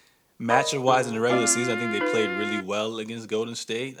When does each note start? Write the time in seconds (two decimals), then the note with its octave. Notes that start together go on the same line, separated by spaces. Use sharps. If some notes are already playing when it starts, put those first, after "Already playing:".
0.50 A#4 D5 D#5 B5
0.88 C#3
1.29 A3 C4 F4 D5 F5 D6
2.01 D#4 B4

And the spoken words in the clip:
matchup wise in the regular season, I think they played really well against Golden State.